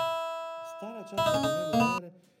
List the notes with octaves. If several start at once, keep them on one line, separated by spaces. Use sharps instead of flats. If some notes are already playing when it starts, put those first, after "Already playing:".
Already playing: E4
E4
D#4
C#4
D#4
A#3
B3